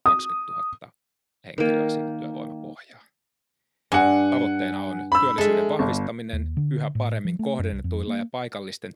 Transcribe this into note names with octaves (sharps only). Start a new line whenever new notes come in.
D#6
D#3 A#3
G2 F#5 G#5
B5 E6
G#3 A4 E5
G1
D#2
D3
A2
F3
A3
F#2
C2
F2
A#3